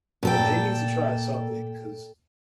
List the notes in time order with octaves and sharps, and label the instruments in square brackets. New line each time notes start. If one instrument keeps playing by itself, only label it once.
[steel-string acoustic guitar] A#2 A4 G5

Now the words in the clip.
they, they need to try something because